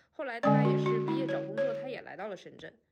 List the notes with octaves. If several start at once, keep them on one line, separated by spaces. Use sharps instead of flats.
D3 G#3 C#4 D5
F#4
F#4
E4
C#5
C#5